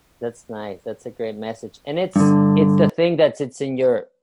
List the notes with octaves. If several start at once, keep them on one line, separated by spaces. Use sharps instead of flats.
G2 D3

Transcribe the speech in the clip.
that's nice that's a great message and it's it's the thing that sits in your